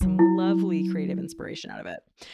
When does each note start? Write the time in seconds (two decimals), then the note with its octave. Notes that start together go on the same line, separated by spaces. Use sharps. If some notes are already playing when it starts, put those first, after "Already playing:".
0.01 F#3
0.19 E4